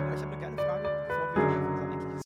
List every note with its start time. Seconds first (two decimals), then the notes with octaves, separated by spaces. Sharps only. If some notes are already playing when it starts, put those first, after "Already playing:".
Already playing: D2 D3 F#3 C#5
0.58 D5
0.85 D5
1.10 B4
1.35 F#1 F#2 D3 F#3 G#4